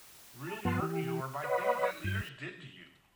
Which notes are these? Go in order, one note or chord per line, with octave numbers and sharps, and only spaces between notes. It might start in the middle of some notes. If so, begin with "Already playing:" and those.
A5
G2 F3 B3 F#5 A5 C6
E3 G4
B4 C#5 D#5 F#5 B5
G2 G6